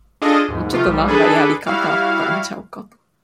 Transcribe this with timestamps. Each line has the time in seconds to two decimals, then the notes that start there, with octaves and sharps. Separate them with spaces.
0.22 D4 F4 G#4 A4 D#5
0.48 D#2 G#2
0.72 C3 F3 A3 F4
0.87 B1 G#2 G3
1.07 D4 G#4 A4 B4
1.66 G3 E4 F#4 F5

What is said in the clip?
もうちょっとなんかやり方あったんちゃうかと。